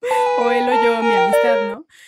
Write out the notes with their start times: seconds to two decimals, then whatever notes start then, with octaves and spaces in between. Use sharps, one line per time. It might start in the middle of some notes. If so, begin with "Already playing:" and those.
0.11 B4 A5
0.26 G#5
0.41 G5
0.72 A#4 A5
1.02 A#4 G#5
1.17 G5
1.32 A#4 D5
1.48 C#5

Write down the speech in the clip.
o él o yo, mi amistad, ¿no?